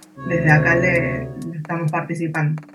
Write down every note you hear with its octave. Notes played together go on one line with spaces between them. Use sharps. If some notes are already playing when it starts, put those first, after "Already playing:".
D2 C3 C#5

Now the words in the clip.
desde acá le, estamos participando.